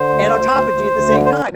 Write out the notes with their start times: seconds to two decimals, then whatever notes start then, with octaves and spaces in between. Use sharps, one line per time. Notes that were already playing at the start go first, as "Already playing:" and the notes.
Already playing: D3 C5
0.09 D2
0.30 D2
0.50 D2
0.70 D2
0.90 D2
1.10 D3
1.25 C5